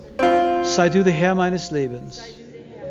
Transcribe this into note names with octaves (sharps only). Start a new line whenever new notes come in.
C4 F4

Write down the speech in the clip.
Sei du der Herr meines Lebens.